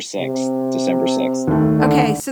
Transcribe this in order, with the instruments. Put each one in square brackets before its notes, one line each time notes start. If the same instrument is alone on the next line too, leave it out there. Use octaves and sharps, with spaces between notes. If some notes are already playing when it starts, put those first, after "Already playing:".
[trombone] C3
[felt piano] D#2 A3
[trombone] D3